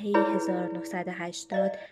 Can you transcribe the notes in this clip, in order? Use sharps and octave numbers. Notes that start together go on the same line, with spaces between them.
E4 G#4 B4 C#5 D5 B5
D5 D#5 F5